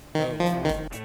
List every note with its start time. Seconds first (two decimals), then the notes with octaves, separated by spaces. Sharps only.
0.15 D#3
0.40 F3
0.65 D#3